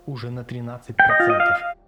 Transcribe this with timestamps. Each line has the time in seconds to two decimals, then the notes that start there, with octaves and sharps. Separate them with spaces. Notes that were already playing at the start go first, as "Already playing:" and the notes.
1.00 G5
1.10 D#5
1.20 F4
1.30 D#5
1.40 F5